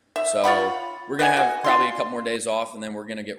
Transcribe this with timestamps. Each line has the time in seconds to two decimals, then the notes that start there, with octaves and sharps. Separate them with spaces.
0.16 E5
0.44 F4 C#5 F#5 B5
1.19 B4 D#5 F#5 G#5
1.37 F#4
1.64 D4 F4 C6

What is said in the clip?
So we're gonna have probably a couple more days off, and then we're gonna get